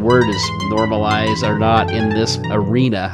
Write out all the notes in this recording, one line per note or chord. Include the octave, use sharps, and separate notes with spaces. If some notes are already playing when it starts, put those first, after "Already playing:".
Already playing: E2 G#2 G3 B3
E3 B5
A#5
G#2
B5
G#3 C6
C#4 C6
E3 B5
G2
G3 C6
B3 B5
D3 A#5
F#2
A3 A5
G5
D4
G#5
F#3 A5
B2
E3 A#5
G3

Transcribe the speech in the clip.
word as normalize or not in this arena.